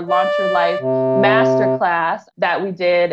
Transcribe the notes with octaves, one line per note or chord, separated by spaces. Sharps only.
D5
C3